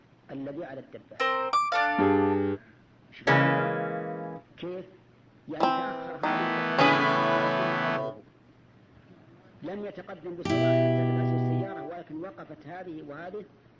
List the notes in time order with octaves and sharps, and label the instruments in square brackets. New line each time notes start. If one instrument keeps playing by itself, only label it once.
[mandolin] C4 A#4 C5
D6
D4 A4 F5
[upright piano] G2 G4 G#4
[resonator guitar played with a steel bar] C#3 E3 G#3 A#3 C#4
[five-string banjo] E3 C4
[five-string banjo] D#3 [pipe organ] E3 A3 B3
[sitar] A2 C#3 B4 [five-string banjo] C#4 G#4
[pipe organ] B2 [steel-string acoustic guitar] E4 G4